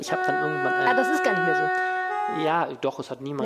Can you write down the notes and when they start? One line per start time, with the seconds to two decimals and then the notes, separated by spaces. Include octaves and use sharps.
0.07 F#4
2.09 G#4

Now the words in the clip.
Ich habe dann irgendwann ein, Ah, das ist gar nicht mehr so. Ja, doch, es hat niemand.